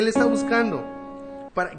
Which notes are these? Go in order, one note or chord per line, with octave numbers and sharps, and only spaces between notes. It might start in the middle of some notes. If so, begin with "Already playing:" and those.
C#4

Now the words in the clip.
Él está buscando. Para,